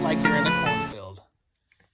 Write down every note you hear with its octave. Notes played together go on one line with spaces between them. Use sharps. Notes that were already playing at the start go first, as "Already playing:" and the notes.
Already playing: C#3 F3 A3
A#4
B4
A4